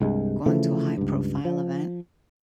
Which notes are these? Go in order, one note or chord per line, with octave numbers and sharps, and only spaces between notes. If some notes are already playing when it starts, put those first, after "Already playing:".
C2 G2 G#3
C#3 E3 F3 A3
C#2 G2
F3